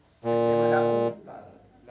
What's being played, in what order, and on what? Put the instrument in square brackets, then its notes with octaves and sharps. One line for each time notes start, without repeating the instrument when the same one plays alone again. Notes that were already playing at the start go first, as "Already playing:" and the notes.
[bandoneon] A#2